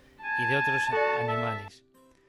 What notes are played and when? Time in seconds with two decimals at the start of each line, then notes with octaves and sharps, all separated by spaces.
0.24 G#5 A5
0.93 F#4 A4 D5
1.28 E5